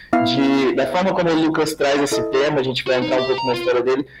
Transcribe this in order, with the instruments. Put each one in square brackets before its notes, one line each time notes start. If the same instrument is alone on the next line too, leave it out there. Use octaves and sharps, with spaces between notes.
[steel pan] B3 E4 F5
E4 A4 D#5
[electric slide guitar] F#4
D#4
G4
A#5
F4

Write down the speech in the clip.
de, da forma como o Lucas traz esse tema, a gente vai entrar um pouco na história dele,